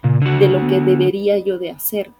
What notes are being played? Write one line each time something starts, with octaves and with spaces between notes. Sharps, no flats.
A#2 C#3
D3 F#4
B3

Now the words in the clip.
de lo que debería yo de hacer.